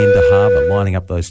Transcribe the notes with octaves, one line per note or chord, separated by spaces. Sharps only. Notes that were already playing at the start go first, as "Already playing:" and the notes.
Already playing: B4